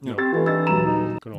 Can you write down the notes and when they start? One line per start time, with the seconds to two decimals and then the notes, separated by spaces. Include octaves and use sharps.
0.18 C4 G4 E6 A6
0.32 E3 A3 D#4 F4
0.46 D4 D#4 E6 A6
0.67 D#1 F#3 A#5 E7
0.86 D#4